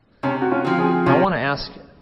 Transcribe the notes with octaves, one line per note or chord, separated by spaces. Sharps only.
C3 C#4
F#4
C#4 F4
F3 C4
F4 G#4
C3 C#4 F4